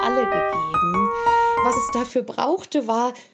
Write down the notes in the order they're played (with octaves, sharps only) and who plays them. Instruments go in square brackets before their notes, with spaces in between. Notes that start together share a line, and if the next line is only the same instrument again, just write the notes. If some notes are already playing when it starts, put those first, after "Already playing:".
Already playing: [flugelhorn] G4
[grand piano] D#5
C#6
D#6
[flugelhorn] A#4 [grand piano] C#6
[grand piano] A#5
C6
C#6
C#6